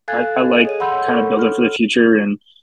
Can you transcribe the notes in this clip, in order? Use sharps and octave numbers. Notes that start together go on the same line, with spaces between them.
A4 F5 G#5 F#6 G#6 A6
D#5
G#4 C#5 D#7
F#5 B5 C6 E6 G6
A4 A#4 C#6
F6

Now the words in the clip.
I, I like kind of building for the future, and